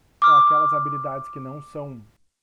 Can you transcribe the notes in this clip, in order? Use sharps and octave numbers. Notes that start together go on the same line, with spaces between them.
D6 F6